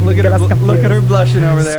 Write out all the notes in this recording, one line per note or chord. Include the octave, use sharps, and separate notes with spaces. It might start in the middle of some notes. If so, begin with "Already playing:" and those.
Already playing: G2
B2
D3